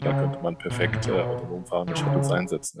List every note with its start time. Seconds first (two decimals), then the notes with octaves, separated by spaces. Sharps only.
0.02 C#3
0.70 B2
0.81 A2
0.93 A2
1.05 B2
1.88 E3
1.97 D3
2.07 C#3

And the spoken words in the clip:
da könnte man perfekt äh, autonom fahrende Shuttles einsetzen,